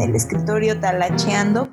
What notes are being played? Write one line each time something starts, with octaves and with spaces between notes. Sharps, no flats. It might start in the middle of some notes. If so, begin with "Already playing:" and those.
Already playing: F2 C#3 F3
E3
B2 E3 G3 A#3